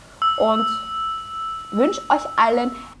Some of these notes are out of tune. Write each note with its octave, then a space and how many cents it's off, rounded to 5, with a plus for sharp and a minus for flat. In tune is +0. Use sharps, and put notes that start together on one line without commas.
E6 +0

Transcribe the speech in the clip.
und wünsche euch allen